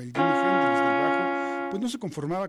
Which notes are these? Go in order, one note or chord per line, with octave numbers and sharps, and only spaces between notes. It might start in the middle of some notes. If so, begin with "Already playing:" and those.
C#4 F4